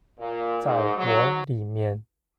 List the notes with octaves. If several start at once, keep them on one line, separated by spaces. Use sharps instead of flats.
A#2
G#2
F#3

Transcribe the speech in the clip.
在我里面